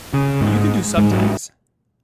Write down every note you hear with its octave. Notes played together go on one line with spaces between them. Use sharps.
C#3
G#2
G#2 G#3
F#3